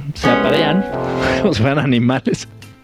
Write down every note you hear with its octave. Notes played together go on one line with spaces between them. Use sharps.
C2 G#3 B3 C#4
F2 C3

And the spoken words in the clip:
se aparean, o se van animales.